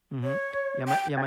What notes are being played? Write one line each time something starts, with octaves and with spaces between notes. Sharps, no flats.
C#5
G5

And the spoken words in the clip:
Mm -hmm. I amb, i amb...